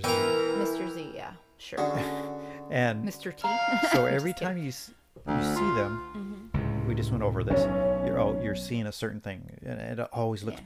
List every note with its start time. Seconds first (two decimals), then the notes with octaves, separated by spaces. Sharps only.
0.04 E3 A#4 G5 A#5
1.77 D3 C#4 F#4 G#4 A4 F#5
3.44 F5 A#5
5.27 D2
5.56 F4
6.54 C#2 A2 C3
7.50 B1 C#4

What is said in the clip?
Z. Mr. Z, yeah, sure. And Mr. T. so every kidding. time you you see them, we just went over this. You're oh, you're seeing a certain thing, and it always looks Yeah.